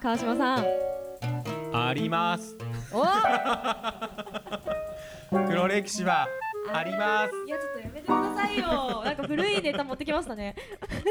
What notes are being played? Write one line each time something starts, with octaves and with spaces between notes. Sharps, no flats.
C4 D4 E4
C#4 F#4 D5
B2 D4
D#3 D#4 E4
A3
A#2
D5 E5 F#5 G5
D#5
G3 F#4 C#5 F5 G5
G#3
G5
C5
A5
G#4
D#5
E5
E5
A4
B4
G4
C#5
G3 B3 D#4 A#5 C#6 D6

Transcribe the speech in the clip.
川島さん。あります。お黒歴史はあります。い。やちょっとやめてくださいよ。なんか古いネタ持ってきましたね。